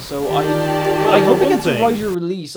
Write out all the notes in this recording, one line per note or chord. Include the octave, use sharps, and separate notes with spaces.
D#3 F4 G4 D5 A5